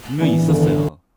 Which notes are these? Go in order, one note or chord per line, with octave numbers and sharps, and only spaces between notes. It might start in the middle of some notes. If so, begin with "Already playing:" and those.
E3 B3 D4
G1